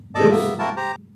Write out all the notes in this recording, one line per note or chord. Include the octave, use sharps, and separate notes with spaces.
A4 D5 D#5 A5 D6
A#3 B3 E5
A#3 C4 E4 F#4 A#4 A5
G4 C5 A#5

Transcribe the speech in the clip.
Deus?